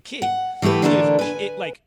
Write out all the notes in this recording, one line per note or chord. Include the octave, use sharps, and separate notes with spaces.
F#5
E3 A3 E4 G4 B4
D3 E3 A3 A#3 D4 A4
B4 G#5